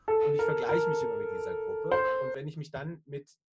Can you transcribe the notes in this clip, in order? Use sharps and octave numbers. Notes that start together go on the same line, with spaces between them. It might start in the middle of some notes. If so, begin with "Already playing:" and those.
A4
A#4
A#4
C5